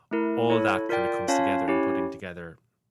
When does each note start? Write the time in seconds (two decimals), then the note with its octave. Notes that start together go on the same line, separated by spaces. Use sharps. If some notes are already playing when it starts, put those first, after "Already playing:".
0.11 A3 E4 A#4
0.50 E4 A4 C#5
0.89 F4 A#4 D5 G5
1.28 C#4 F4 C#5 F5 A5
1.68 C#4 E4 G4 C#5